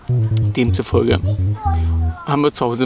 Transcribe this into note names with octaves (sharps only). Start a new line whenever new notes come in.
B2
A2
A2
G#2
F#2
F#2
F#2
F#2
G#2
F#2
G#2
E2